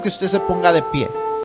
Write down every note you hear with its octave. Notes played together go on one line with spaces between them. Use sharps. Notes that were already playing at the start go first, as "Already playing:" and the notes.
Already playing: F4
G4
A4
A4
A4
A4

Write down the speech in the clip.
que usted se ponga de pie.